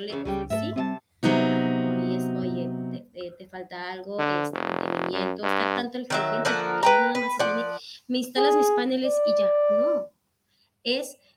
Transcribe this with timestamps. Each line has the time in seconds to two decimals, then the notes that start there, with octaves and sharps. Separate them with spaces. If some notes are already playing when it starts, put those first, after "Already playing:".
0.10 E2 C#3
0.25 C#2 C#3 G3 G4
0.50 G#2 A3 A4 A#4 E5
0.76 C3 G3 A#3 C4 D#5 A5
1.23 C3 F#3 B3 D#4 F#4
4.19 D3
4.53 F1
5.12 F#2
5.43 G2
6.10 D#3 F#3 E5
6.45 D3 F3 A#3 F#5
6.83 B4 G5 A#5
7.15 B4
7.39 F3 D5 F#5
8.37 G#4
9.05 D5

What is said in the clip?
le ofrecí, ah, oye, es, oye te, te, falta algo, este mantenimiento, estar tanto al, al cliente, porque no nada más es venir, me instalas mis paneles y ya, no, es